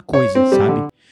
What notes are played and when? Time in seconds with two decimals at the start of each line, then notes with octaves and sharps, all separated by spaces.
0.13 C#5
0.35 C4
0.52 G3
0.68 D3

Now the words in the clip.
coisa, sabe?